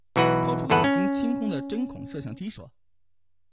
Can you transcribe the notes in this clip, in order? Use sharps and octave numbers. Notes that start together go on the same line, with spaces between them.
B1 E3 F#4 B4 F#5
G1 E2 A4 B4 F#5
C#4